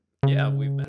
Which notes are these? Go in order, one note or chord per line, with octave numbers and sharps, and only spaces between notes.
C#3